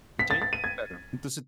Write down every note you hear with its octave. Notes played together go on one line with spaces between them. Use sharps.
B6
A6
A6
D#7
G#6